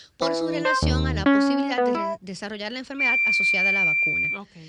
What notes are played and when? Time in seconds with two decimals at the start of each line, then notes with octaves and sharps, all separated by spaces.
0.22 E3
0.65 C5
0.82 D#2
1.26 C#4
1.78 B3
1.95 E4
2.99 D7